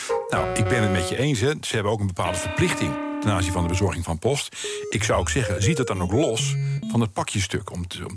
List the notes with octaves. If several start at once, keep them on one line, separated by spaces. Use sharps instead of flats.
G#4 A#4 C5
A#1 F#3 E5
F#3
D4 D#5
G#4
A2
D#2
C5
A#4
F#3
A4
C#3
A3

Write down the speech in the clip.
Nou, ik ben het met je eens. Hè. Ze hebben ook een bepaalde verplichting ten aanzien van de bezorging van post. Ik zou ook zeggen, ziet het dan ook los van het pakjestuk om te, om